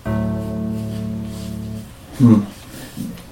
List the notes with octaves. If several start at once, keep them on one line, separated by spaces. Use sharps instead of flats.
D2 A2 F#3 A3